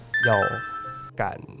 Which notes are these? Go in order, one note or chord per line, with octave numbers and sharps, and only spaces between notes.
A6
G6
A6
E6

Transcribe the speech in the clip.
要赶，